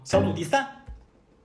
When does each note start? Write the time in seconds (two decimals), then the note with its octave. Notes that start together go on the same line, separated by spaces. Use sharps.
0.13 G2 D#3 G3 C4 G#5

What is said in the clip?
小组第三，